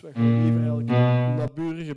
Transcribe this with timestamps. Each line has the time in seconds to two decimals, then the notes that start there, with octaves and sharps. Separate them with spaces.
0.16 A#2
0.89 B2